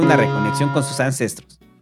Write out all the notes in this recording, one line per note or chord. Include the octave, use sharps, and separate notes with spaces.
C#3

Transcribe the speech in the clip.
una reconexión con sus ancestros,